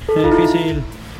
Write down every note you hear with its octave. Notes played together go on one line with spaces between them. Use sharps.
A4
D#4
F4
E4